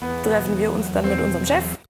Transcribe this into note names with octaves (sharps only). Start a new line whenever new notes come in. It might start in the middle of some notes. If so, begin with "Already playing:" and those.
E2 B3
B2
E2
F#3
E2
C4
B2
E2
F#3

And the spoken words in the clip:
treffen wir uns dann mit unserem Chef.